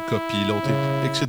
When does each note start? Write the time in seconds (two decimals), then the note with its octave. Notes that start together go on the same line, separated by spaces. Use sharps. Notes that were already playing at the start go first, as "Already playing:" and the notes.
Already playing: E4
0.63 C#3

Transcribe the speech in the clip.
copie, l'autre est... etc.